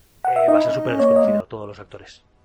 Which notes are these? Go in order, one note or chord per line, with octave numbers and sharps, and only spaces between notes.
F#5
E5
D#4 D#5
E4
C#4
D#4
C#4
A#3 C#5
D#5
G#3